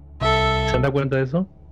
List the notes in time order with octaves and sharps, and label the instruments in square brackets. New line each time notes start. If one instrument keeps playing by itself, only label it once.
[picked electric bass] C2 [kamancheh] A4 E5